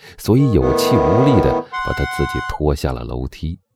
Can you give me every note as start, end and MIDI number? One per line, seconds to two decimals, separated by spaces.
0.36 0.53 51
0.59 1.59 45
0.59 1.59 51
0.59 1.59 59
1.73 2.50 78
1.73 2.50 84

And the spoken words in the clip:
所以有气无力的把她自己拖下了楼梯，